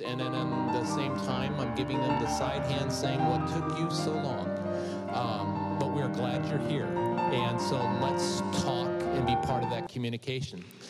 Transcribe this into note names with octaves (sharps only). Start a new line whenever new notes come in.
D#3 C6
D#3 D6
G2 C6
D#3 A#5
D#3 A5
G2
D6
G2
G2 C6
D2
D3
D2
D3
D3 A#5
D2 A5
D2 G5
D2 D#5
F2 D5
C3 D5
C3 D#5
D#3 F5
F2 G5
C3
D#6
D#3
D6
D#3
F3 D6
G2 F5
F3 F5
G2 D#5
G2 D5
F3
D#5
G2
G2
G2 F5
D#3 C6
G2 A#5
G2 A5
D#3
D#3
G2
D#3
C2
A#2
C2
F3
A#2 A#5
F3
A5
C2
C6
F3
G2 A#5
G2
A5
F3
A#5
F3
G2
G2
F3
F3
F3 D#5
D#2 F5
D#2
G5
D#2
F3 G5
F3 A5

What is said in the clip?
And then at the same time, I'm giving them the side hand saying, what took you so long? Um, but we're glad you're here. And so let's talk and be part of that communication.